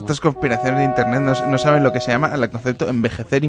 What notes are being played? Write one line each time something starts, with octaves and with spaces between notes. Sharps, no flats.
F2 C4 F#4 D#5 F#5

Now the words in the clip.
Estas conspiraciones de internet no, no saben lo que se llama el concepto envejecer y